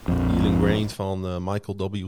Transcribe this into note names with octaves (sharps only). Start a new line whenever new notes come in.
A#1 F2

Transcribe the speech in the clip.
Healing Rain van Michael W.